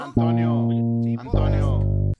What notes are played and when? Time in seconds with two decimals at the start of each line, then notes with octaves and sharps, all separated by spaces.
0.17 A#2
1.33 G1